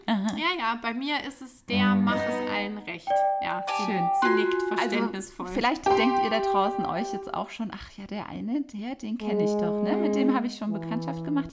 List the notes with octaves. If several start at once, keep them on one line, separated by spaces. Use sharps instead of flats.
G2
B3 D#4
D5 G5
G4 G#5 A5
F4 F#4 G#5 C6 F#6
G4 C6
G#3
E3